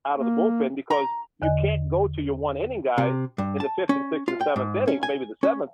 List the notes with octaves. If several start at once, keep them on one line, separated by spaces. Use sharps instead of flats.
A#3
A#5
E2 D3 D#5 G#5
C3
G2
A5
C#4
F4
G5
G#2
C#4
G#5
C#4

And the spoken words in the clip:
out of the bullpen because you can't go to your one inning guys in the fifth and sixth and seventh innings, maybe the seventh,